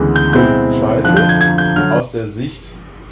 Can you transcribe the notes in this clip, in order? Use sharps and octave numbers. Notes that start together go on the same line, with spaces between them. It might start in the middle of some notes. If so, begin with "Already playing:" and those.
Already playing: D2 C#3 E3 G#3 B3
G6
B2 G#3 C4 E4 G6
F2 D3 F3 F#6
G6
G#6
G#6
G6
D3 F#3 F6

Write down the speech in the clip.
irgendwie scheiße. Aus der Sicht